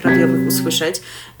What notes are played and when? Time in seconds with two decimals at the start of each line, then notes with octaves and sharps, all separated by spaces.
0.05 C3 F#3 G#6 B6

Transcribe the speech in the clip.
radiowych usłyszeć